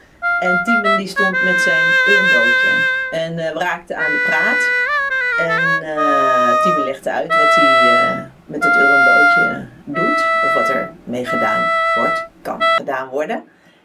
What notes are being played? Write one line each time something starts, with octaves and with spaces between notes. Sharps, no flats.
F5
F5
F5
E5
C#5
C5
B4
D5
C#5
C5
B4
A#4
A4
C5
C#5
D#5
E5
F5
E5
E5
E5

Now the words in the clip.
En Tiemen die stond met zijn urnbootje. En we raakten aan de praat. En uh, legde uit wat hij met het urnbootje doet. Of wat er mee gedaan wordt, kan gedaan worden.